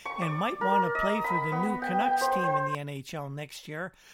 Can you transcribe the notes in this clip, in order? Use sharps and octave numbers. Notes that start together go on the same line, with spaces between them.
C#6
D5
A#4
D#5
B5
B3
G5
G5
C5
C5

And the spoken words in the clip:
and might want to play for the new Canucks team in the NHL next year,